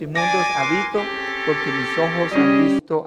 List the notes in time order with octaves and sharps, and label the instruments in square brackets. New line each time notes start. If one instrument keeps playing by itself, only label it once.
[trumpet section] D4 D5 [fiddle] G#5 D6 [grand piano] A#6
[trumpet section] A#4 B4 C6
[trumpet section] C4 C#4 A4 [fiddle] G4
[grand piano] G3 C#4 [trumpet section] G#4 D#5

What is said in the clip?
inmundos habito, porque mis ojos han visto